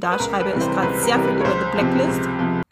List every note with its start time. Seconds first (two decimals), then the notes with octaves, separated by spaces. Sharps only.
0.03 C5
0.12 B4
0.20 C#2 A#4
0.40 B4
0.51 C3 E3 G3
0.61 C5
0.82 C#2 B4
1.03 A#4
1.14 C3 E3 G3 A#4
1.24 B4
1.40 C#5
1.44 C#2 C5
1.76 C3 F3
2.08 C#2
2.39 C3 F3